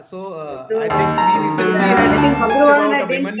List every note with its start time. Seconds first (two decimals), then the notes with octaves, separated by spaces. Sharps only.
0.90 D#2
1.18 A#5
1.35 D#3
1.58 F#3
1.80 G3
1.97 D2
2.18 A5
2.50 G#5